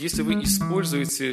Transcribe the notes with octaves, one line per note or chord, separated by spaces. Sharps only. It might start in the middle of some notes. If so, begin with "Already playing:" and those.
A3
G#3
G3
E3